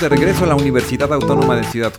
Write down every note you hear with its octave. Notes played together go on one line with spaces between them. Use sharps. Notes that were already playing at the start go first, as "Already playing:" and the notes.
E2 C#3 E3 A4
A1 A2 E3 B4
A4
G4
A4